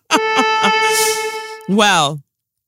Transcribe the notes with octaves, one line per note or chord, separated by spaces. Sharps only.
A4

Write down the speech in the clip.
well,